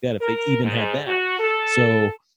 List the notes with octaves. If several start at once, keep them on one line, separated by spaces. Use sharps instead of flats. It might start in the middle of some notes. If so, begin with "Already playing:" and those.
A#4
G#2
F#4
A4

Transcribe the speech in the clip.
that, if they even had that. So.